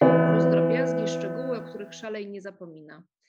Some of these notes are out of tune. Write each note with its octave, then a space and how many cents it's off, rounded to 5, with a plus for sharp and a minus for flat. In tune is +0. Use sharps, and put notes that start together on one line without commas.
E3 +0 B3 +40 D5 -35